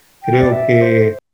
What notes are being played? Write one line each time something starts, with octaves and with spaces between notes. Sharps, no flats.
G5
D5
E5
C5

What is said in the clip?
Creo que,